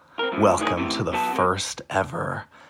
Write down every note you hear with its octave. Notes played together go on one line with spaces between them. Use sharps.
C4 A#4
F#2 A2 E3 F3
A2 D#3 E3 G#4
A2 C3 E3
B2 F#3 B3 B4 A5
C3 A#3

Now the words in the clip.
Welcome to the first ever